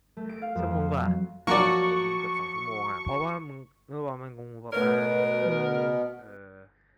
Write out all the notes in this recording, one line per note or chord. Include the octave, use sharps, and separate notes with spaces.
A3
D7
F5
F2
F4
F#3
F3 F#3 A#3 F#4 D5 C#6
B2 A3 B3 A#4 B4 C#5